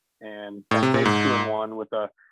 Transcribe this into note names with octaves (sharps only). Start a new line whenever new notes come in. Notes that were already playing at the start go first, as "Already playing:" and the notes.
A2
C3
A#2
G#2